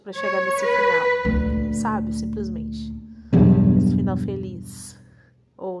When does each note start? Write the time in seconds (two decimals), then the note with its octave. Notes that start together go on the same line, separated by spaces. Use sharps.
0.17 C#5
0.61 B4
1.25 D2 A#2
3.33 B1 E2 G2